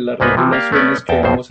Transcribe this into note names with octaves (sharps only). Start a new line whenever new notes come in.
C2 G#2 A#3 B3 B4
C3 E3 F3
A#3 G4 D5 F5
A3 B3 C#4 D5
E2 G5 A5
B1 F2 A2 C5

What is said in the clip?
las regulaciones que hemos